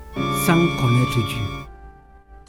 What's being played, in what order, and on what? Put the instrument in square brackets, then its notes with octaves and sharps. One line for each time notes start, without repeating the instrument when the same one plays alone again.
[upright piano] G2 C#3 F3 [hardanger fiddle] C#6 D6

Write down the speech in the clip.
sans connaître Dieu.